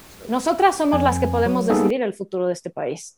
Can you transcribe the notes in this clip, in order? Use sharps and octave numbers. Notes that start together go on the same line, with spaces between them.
F2 G#5
F#3
G3 A#3 B3 D#4 G#4 A4